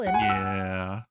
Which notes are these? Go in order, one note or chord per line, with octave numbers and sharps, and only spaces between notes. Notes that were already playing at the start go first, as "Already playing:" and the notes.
F#5
G#5
F#5
E6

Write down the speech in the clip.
And Yeah.